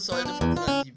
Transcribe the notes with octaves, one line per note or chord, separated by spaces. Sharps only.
B3
D4
E2
F4
C#4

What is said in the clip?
sollte von nun an die